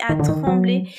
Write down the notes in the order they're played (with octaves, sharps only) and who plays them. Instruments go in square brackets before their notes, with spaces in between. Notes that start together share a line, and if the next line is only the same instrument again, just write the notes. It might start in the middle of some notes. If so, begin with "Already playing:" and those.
[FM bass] D#3
D3
D#3
F#3